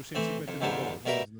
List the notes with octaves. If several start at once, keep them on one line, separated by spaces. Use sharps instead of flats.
E3 A3 C4
F2
E2 G#2 D3 F3 G3 A5
B2 G3 A#4 E5 A#5